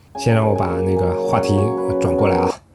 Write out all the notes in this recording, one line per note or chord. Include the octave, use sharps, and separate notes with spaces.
C#3 G#5
F#2
G#5
A#3
C#3 G#5
F#3
C#5
C#3
C#5
C#3 B4
B3
A#4
B3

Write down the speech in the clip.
先让我把那个话题转过来啊。